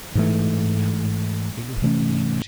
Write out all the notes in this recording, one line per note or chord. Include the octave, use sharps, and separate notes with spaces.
G#2 E3 A3
C3 E3 A3 C#4